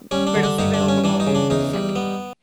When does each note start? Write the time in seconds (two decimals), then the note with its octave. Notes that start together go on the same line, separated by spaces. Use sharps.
0.11 G3 C#4
0.27 D4
0.35 D3
0.43 D4
0.58 G2 D#4
0.74 D4
0.81 G2
0.88 C#4
1.04 E3 D4
1.20 D#4
1.27 C#3
1.35 D4
1.50 E2 D#4
1.74 G3
1.96 B3